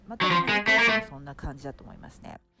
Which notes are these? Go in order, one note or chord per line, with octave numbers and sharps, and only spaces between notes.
F#3
F3
G#3
A3
A#3
A3